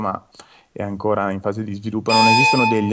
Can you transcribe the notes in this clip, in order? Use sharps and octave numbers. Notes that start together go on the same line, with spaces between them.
A5 D#7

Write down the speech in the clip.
ma è ancora in fase di sviluppo, non esistono degli,